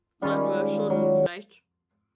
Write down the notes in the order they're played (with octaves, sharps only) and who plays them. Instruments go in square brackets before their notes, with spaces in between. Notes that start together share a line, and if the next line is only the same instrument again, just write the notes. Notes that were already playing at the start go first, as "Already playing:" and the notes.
[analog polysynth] D#3 G#3 C#4 F4 [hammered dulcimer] G3
[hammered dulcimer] F#3